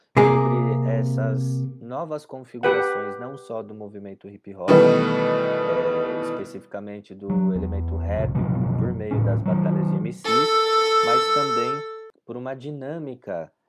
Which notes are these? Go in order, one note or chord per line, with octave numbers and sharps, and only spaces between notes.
C3 A#3 G#4
G4 B4 F#5
B2 D#3 E3 G3 A3 B3
F#3
E2
F1 C2
F#1 B2 F3 F#3
D#1 A2 C#4
D#3 F#3
A4 E6